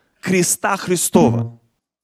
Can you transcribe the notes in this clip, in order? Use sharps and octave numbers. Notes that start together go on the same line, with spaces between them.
A3
A#3
A#2